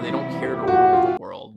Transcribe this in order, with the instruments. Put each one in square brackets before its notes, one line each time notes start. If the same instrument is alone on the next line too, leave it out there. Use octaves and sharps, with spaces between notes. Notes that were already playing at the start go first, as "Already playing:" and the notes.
Already playing: [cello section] C3 E3 G3 B3 E4
[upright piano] G4
G4
F#4
F4